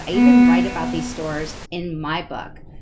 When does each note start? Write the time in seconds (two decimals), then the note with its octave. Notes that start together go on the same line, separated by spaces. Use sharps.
0.14 B3